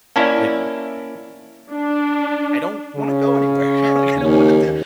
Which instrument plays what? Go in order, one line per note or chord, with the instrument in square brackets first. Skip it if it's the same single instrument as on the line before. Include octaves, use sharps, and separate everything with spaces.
[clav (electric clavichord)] A#3 C#4 E4 [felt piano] D5 E5 A5
[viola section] D4
[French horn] C#3 [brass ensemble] C#4
[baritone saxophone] D#2